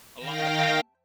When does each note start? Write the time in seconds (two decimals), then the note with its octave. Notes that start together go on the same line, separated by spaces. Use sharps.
0.18 D#3 F5 G5 A#6